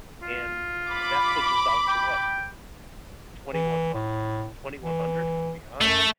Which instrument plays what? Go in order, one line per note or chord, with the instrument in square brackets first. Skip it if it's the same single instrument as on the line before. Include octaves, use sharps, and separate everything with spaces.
[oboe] F4
[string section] B5 D6
[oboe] G5
[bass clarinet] E3
A2
E3
[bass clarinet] F#2 [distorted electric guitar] A3